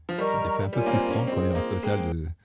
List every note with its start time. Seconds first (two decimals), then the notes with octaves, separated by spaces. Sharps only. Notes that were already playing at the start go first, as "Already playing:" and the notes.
0.09 F3
0.18 G3 A#4 D#5 A#5 C#6
0.73 G3 F4 A#4 C#5 G#5
0.86 A#3
0.91 C4
1.10 C#4
1.27 C4 F4 G#4 C5 D#5
1.55 A#3
1.83 G#3 G#4 C5 G5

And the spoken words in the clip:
qui, des fois, est un peu frustrant quand on est dans le spatial,